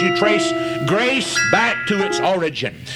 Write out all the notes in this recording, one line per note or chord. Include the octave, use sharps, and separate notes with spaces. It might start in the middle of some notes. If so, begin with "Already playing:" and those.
Already playing: F4 E6 B6 F7
E4
F6 G#6 B6 E7
G#4
F4